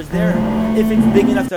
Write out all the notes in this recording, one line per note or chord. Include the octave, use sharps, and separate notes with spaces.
F3
C#2 C3 A3
C#2 C3 A#3
C4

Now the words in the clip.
is there, if it's big enough to